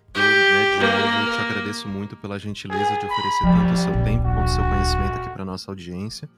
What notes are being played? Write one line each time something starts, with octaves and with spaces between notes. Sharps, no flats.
G4
A#3
G#4
B5
F3 G3
D1 A#1
F#4